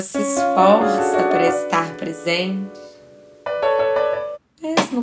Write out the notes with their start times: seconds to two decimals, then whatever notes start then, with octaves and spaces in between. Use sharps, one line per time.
0.14 C#4
0.36 C#4 F4
0.58 D4 F#4
0.81 F4 G#4
0.98 F#4 A4
1.14 D4 F#4
1.30 D4 F#4
1.47 B4 D5
3.46 B4 D5
3.62 A4 C#5
3.79 A4 C#5
3.96 B4 D5
4.13 D5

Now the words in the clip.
se esforça para estar presente. Mesmo